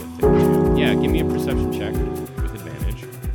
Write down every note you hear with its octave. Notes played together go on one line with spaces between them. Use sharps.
E2 D#3 F#3 G#4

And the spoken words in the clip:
thing to Yeah, give me a perception check. with advantage